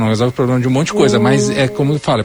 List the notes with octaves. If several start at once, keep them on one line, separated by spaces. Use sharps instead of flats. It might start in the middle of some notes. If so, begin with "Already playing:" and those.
G#3